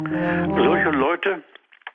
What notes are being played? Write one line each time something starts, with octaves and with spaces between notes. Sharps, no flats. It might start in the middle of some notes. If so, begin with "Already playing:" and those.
Already playing: D#3
F3 D#4
F2
D#3 G3
D#3